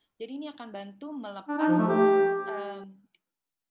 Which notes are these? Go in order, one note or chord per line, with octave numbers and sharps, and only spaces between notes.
D4
D#4
F3
A3
G4